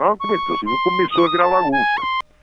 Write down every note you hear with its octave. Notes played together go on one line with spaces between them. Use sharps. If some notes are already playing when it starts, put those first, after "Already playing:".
C#6
C6
D#6
C#6
D#6
A5
G#5
C#6
C6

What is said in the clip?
Que meteu civil, começou a virar bagunça.